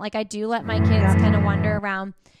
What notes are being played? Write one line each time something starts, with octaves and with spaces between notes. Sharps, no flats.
F#2 A2 E3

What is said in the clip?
Like I do let my kids kind of wander around